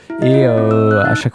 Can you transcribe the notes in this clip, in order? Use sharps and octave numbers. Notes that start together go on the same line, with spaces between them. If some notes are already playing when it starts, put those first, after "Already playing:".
E4
D#5
F4
C4
E6
F#6
D#4